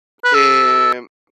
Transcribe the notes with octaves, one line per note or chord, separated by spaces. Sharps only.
B4
A4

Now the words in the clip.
Eh,